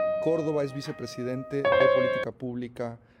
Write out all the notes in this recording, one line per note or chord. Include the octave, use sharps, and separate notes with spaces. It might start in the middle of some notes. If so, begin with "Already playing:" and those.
Already playing: D#5
C#5
C5
C#5